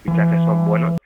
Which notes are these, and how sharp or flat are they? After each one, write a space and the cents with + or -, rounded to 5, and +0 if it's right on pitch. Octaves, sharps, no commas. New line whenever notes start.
E3 +25